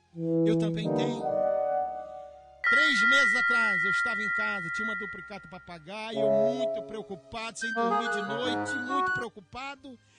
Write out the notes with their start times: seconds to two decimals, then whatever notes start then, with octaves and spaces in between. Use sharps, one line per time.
0.16 E3
0.83 D3 G3 A#3 B3 D#4
1.21 D5 D#5 F#5
2.64 F6 A#6 B6
6.15 C#3 E5
7.62 G6
7.76 A#3
7.90 G#4
8.05 F#6
8.27 C#3
8.43 G#2
8.68 F#6
8.89 F#4
9.07 F#6